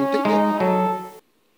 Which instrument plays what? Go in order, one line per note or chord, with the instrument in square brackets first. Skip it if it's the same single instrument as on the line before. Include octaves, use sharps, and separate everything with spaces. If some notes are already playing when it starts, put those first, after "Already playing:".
Already playing: [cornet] C#4
[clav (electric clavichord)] G#3 [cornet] D#4
[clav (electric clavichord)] F#3 [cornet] A4